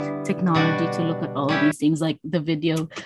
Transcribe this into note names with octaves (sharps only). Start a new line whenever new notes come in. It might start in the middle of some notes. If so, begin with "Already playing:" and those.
Already playing: D3 G3 B3 E4
B2 G3 D4 F#4
G3 C#4 E4 G4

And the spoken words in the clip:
technology to look at all these things like the video